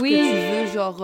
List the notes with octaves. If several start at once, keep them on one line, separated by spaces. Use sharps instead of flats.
D4 F4 A4 D5